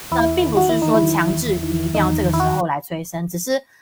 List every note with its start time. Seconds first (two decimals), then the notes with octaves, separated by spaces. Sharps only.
0.11 E2 E4
0.42 D#3
0.57 F#4
0.69 E2 E4
0.82 D#4
0.94 E4
1.02 D#3
1.33 E2
1.63 D#3
1.94 E2 D#4
2.24 D#3
2.33 E4
2.40 F#4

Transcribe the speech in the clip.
那并不是说强制你一定要这个时候来催生，只是